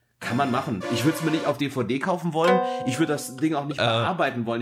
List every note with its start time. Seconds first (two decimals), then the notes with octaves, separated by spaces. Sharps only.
0.25 G2 F5 A6
0.80 D4 F4 B4 C#5 D5
2.44 B3 C5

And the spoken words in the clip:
kann man machen. Ich würde es mir nicht auf DVD kaufen wollen. Ich würde das Ding auch nicht Äh. bearbeiten wollen.